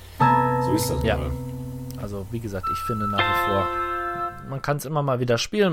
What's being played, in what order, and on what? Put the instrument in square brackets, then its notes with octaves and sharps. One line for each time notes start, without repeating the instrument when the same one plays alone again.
[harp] C3 B3 A5 A#5 E6 G#6
[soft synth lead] E6
[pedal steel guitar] F4 C5 A5